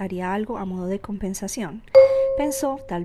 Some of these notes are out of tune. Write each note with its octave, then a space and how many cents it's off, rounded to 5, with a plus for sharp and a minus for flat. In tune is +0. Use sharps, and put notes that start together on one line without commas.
C5 +45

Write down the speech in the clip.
haría algo a modo de compensación. Pensó, tal